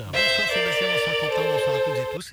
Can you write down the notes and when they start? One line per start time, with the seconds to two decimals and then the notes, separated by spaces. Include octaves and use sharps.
0.13 C5 E5
0.51 A#4 D5
1.29 A4 C5